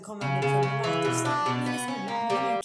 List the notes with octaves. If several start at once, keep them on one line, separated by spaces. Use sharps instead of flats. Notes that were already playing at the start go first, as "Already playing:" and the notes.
C#3
C#3
C#3
E3
B2
D4
B2
B3
C#4
A#3
G3